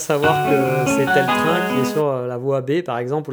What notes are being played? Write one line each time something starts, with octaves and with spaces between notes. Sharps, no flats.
D3 F#4
A3 C#4
D3
A3 C#4
F#3 F#4
G#3 B3 G#4
F#3
B3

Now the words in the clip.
savoir que c'est tel train qui est sur euh, la voie B par exemple ou